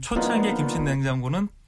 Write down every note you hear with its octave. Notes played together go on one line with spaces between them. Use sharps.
F3 A#3 B3 D4 D#4 F4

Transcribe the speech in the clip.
초창기의 김치 냉장고는